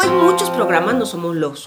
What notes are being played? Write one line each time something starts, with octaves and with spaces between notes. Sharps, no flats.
F3 C4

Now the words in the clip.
hay muchos programas, no somos los